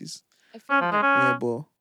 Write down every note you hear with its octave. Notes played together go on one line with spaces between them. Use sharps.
C#4
F3
G#3
C#4